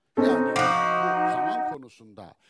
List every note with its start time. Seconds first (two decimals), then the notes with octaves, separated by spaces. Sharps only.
0.17 C4 C#4 D#4 A4
0.56 F3 D#4 F#4 F#5 D6